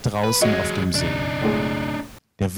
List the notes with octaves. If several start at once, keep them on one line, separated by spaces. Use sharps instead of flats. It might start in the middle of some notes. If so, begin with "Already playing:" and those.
B4
F#3 G#3 F#4 D#5
F#1 B1 C#3 D4 D#4
A2 G#3 G#4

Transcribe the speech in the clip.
draußen auf dem See. Der